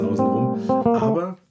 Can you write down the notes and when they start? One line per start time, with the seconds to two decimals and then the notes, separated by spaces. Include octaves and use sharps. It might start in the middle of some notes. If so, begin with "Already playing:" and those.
Already playing: A2 G3 A#3
0.19 C4
0.69 C4
0.86 A#3
1.02 A3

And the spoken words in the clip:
außenrum. Aber